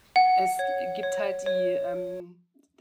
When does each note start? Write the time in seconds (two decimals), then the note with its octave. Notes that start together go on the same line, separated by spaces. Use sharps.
0.16 F#5
0.59 C#5
1.03 C#5
1.46 C#5